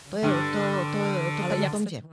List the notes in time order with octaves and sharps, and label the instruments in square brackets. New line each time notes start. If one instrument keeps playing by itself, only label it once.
[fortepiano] G2 [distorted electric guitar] D3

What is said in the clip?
To je, to, to, to ale tam jak o tom, že.